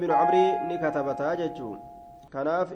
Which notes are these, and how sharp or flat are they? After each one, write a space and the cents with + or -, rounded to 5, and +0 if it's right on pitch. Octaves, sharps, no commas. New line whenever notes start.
F5 +0 G#5 +0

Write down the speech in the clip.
binu camrii ni katabataa jechuun kanaaf